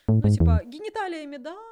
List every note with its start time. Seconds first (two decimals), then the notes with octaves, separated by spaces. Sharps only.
0.09 A2
0.24 G#2
0.40 E2